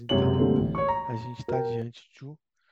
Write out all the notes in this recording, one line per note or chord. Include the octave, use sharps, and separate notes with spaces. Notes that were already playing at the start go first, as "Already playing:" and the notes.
F#2 C3 G#3 F#4 C#5 F#7
A#2 D3 G3 A3 A#3 C4
A1
C#5 C#6
A#5
A#4 G5